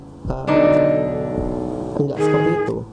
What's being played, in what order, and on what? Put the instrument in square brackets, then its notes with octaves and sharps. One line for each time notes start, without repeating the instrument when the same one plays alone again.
[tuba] B1 [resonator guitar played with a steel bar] D3 D4 D#4
[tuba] D#3 [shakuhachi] G#4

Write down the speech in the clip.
eh, enggak seperti itu.